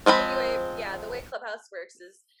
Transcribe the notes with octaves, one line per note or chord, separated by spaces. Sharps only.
F3 G#3 C4 B5